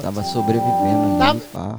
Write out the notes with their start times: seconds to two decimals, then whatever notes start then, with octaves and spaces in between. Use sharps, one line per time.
0.18 F2 G3 G5
0.80 D4